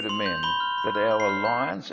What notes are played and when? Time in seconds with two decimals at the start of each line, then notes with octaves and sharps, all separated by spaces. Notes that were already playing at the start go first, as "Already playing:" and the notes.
Already playing: F7
0.09 C6
0.26 G6
0.43 B5 G7
0.60 F6
0.78 B5
0.95 F6
1.11 B5
1.20 C7
1.29 F6
1.45 G6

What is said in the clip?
to men that our alliance